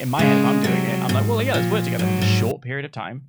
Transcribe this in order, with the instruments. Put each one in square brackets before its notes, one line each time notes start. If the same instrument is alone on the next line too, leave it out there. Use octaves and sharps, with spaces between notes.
[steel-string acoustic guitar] C#3 [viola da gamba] G#3
[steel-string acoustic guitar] C3 [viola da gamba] F#3
[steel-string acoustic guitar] G#2
[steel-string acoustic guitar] A#2 [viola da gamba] F3
[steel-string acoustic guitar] G#2 [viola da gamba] F#3
[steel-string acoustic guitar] G#2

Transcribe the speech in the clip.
In my head, if I'm doing it, I'm like, well, yeah, let's work together for this short period of time.